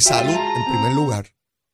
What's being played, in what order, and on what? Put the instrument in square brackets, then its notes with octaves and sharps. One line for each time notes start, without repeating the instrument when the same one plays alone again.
[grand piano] F4 E5 G5 [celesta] F#4
[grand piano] G#3 [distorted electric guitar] F4
[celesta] A5 [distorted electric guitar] A#5
[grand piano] C4